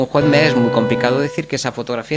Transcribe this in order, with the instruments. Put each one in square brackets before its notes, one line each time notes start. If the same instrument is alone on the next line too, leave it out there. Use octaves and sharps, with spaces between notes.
[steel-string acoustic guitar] C3 A#3 D4 [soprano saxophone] B4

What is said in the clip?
un juez me es muy complicado decir que esa fotografía